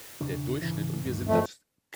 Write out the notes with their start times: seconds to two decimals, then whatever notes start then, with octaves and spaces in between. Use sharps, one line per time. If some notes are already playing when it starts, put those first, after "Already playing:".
0.21 E1 C#3 D4
0.62 G#1 C#3 E3
1.05 D2 G2 D#3
1.28 F2 A3